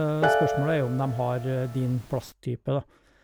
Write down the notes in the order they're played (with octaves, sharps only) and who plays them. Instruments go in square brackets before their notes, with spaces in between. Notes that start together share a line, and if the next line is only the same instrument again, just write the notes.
[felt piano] A4 D5 E5 F5 G#5 F#6